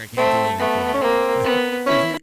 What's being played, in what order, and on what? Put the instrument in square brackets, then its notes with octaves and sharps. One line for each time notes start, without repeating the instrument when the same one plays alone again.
[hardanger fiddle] A3 [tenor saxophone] C4
[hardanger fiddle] A3 [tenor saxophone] B3
[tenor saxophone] C#4
[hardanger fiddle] A#3 [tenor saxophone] C4
[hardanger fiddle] B3
[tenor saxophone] C#4 [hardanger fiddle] E4